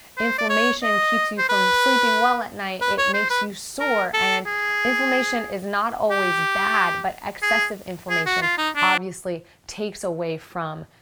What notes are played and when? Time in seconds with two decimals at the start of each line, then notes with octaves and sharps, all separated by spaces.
0.17 C5
0.38 D5
0.49 C#5
0.83 D#5
1.38 C5
1.49 B4
2.81 B4
2.98 C#5
3.14 C5
3.30 B4
3.80 A#4
4.14 A4
4.47 G#4
6.11 G4
7.42 G#4
8.10 G#4
8.26 F#4
8.42 F4
8.58 D#4
8.76 D4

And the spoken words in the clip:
Inflammation keeps you from sleeping well at night, it makes you sore, and inflammation is not always bad, but excessive inflammation obviously takes away from